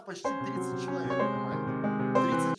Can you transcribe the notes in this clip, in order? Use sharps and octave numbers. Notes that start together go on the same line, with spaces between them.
C#4 C5
C3
F#3
C3
C#4
C3
C#5
G#3 C5
C3
D#3
C3
G#3
C3
C4 C5
E3